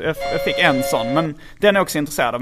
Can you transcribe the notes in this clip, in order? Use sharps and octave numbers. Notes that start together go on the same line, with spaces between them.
C#5 F5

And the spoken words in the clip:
Jag, jag fick en sån. Men den är jag också intresserad av.